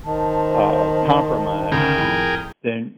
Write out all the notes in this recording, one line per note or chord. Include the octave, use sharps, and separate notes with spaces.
D#3 C5 A5
D2 C#3 G#4 A#4 G5
F2 A2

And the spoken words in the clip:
uh, compromised, then